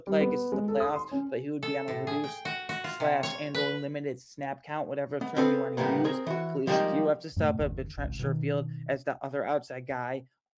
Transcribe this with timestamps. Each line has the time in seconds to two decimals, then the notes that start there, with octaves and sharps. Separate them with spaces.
0.07 G3
0.20 B3
0.52 G#3
0.68 A4
0.80 D#6
0.96 C6
1.12 C#4
1.63 A4
1.88 A2
2.07 G#4
2.24 G5
2.45 F#4
2.69 F#4
2.84 F4
3.00 C3
3.23 C#5
3.55 B4
5.21 B3
5.36 C4 G#4 A4 B4 F5
5.77 A2 C#3 G3 G#3 A#3 B3
6.04 C4 G#4 A#4
6.27 E3 F#4
6.67 F3 G3 G#3 A#3 D#4 G4
7.36 F#2 A2 C3 A3
7.59 G1 E2 D3
7.98 G#1 C#2
8.19 B2 D3 D#3